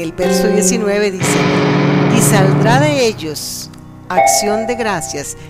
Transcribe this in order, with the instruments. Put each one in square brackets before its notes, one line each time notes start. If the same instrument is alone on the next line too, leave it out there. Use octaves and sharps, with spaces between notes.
[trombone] F#3 [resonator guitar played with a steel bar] F#4 C5 [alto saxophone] G4
[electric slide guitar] B2 D3 F3 F#3 G#4
[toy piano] E5 F5 G5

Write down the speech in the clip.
el verso 19 dice, y saldrá de ellos acción de gracias